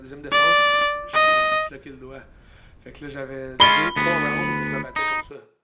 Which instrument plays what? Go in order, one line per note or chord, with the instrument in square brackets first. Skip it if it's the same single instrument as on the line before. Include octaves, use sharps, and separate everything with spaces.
[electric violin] D5
D#5
[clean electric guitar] G#3 C#4 F4 [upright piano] B5 G7
[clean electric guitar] D2 B3
D#4